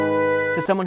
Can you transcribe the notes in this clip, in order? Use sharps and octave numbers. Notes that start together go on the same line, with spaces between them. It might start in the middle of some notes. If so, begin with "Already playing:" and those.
Already playing: G#2 D#3 G#3 B4